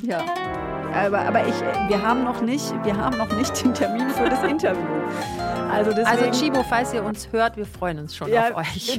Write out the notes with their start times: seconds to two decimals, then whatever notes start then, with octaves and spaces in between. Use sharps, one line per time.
0.11 D#4
0.19 E4
0.27 F4
0.35 D#3 G3 C4 E4 F#4
1.04 G#2 F3 A#3 C#4 F4
1.73 E3 G3 A#3 G4
1.91 G#4
2.09 A4
2.43 C3 E3 A3
3.12 F#2 D3 G3 D5
3.30 D#5
3.44 E5
3.48 D#5
3.65 E5
3.82 F3 A3 C#4 E4 G4 F5
3.99 A5
4.16 G5
4.35 G#5
4.52 G#2 F3 A#3 D4
5.21 A#2 F3 G#3 C4 G#5
5.39 F5
5.56 E5
5.90 C#3 F3 A3 F5
6.14 F#5
6.55 A5
6.60 C#3 E3 G#3 C#4 G#5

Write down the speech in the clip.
Ja aber, aber ich, wir haben noch nicht, wir haben noch nicht den Termin für das Interview. Also, deswegen, also Chibo, falls ihr uns hört, wir freuen uns schon ja, auf euch.